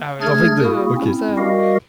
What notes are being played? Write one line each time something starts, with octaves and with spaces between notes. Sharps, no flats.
A3 D4 G#4 F6 G#6 A6
A#3 E4 F#4 G#4
C4 C#4 E4
G3 F#4 G4 A#4 D#5 F5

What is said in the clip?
Ah ouais. J'en fais que deux. ok. Comme ça.